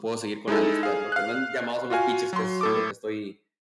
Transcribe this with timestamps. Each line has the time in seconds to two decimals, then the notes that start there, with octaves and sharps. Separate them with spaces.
0.48 G#3 D#4 E4 A4
0.83 G#4 F5
1.12 F5 F#6
1.90 F4 F#4 F5 G#5
2.33 F#3 C6
2.61 A2 A4 D6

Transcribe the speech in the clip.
Puedo seguir con la lista. Lo que no han llamado son los pitchers, que es lo que estoy